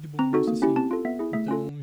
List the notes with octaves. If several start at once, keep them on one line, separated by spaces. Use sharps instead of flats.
C4 A#5
D#4 F#4 A4
A#3
C#4 E4 G4
C4 A5
F4 A4
B3 E5
E4 G#4
A3 E5
C#4 F4 A4